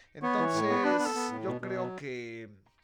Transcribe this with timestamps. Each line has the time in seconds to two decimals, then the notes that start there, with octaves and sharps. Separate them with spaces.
0.23 B3 C#5
0.38 E3
0.54 A2
0.69 B3
0.84 D4 B4
0.99 B3 B4
1.06 A4
1.15 B3
1.30 A2
1.46 B2
1.61 B2
1.77 F#3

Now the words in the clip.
Entonces yo creo que